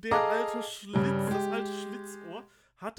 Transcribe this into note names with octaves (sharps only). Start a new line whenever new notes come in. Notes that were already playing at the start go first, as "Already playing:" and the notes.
G#4 A4 D#5 F5 A#5 D6
G2 C#3 G3
G#3 G4